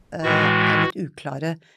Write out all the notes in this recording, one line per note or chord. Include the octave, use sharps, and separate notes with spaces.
A2 E3 G#3 F#4